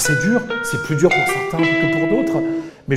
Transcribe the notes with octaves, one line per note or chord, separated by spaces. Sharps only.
B4
A#4
F5 F#5
G4
E4 E5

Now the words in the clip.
c'est dur, c'est plus dur pour certains que pour d'autres, mais